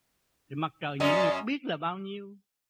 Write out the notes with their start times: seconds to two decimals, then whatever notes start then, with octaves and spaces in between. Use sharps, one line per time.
1.00 F#2 C#4 D5 D#5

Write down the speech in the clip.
Thì mặt trời nhịn nhục biết là bao nhiêu,